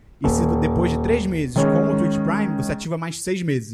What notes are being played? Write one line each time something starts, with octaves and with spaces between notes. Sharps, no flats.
D#1
D#3 G#3 C#4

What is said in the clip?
E se depois de três meses com o Twitch Prime, você ativa mais seis meses.